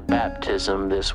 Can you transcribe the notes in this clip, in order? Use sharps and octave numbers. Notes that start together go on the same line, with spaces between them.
C#4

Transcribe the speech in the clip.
baptism this